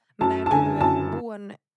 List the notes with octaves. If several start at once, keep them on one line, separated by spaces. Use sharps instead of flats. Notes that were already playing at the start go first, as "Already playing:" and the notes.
F#2 A5
A5
D3 G#5
F#2 A5